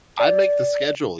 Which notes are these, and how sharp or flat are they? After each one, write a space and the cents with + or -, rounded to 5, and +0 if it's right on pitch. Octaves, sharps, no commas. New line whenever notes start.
D5 -15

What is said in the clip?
I make the schedule.